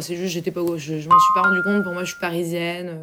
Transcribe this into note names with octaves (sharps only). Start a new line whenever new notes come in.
C6 D#6
F6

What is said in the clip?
C'est juste, j'étais pas, je, je m'en suis pas rendu compte. Pour moi, je suis parisienne.